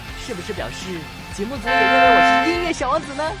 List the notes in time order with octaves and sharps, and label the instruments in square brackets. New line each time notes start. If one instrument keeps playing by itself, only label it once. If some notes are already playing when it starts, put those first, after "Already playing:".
[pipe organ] C4 A4 [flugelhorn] F5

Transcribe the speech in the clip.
是不是表示节目组也认为我是音乐小王子呢？